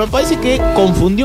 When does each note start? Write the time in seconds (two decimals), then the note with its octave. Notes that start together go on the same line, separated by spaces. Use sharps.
0.18 C3 E4 E5
0.39 A3
0.58 C3 E4 E5
0.79 C3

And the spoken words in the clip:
me parece que confundió